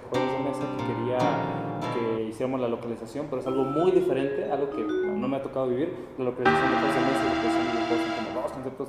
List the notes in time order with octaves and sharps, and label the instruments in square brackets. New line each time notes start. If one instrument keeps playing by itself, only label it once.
[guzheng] C3 D4 G4 C5 G5 A#5
G3
A#2
D3 D#3 F3 G3 A#3 C#4
B2 G#3 E4 A4
[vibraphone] E4
E6
F#4
F4
G#4
G#4
D#4
F#4
G#3
C#4
[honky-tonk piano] D#2 G4 [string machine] E4 F5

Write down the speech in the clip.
juegos de mesa que quería que hiciéramos la localización, pero es algo muy diferente, algo que no me ha tocado vivir. La localización de juegos de mesa y la localización de videojuegos son como dos conceptos